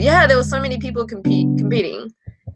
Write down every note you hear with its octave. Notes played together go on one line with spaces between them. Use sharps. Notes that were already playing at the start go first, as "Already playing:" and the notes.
Already playing: E2 D3 G#3
C#3 F#3 B3 D4